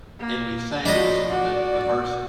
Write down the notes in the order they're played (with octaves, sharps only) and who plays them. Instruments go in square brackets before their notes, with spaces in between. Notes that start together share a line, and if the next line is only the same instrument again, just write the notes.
[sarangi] A#3
[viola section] F3 F#3 [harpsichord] D4 D#5 [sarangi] B5
[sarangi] F#4 [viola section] D5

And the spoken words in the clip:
and we sang the, the verse,